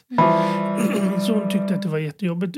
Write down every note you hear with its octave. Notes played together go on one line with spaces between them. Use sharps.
E3 F3 G3 E5 B5